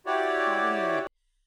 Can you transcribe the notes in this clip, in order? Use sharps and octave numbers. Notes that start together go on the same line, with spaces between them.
E4 F#4 G4 C#5 D5